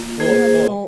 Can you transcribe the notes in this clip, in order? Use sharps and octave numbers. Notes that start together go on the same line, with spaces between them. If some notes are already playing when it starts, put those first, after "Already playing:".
Already playing: A#3 F4
A#3 G#4 C5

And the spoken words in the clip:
вот, у нас но...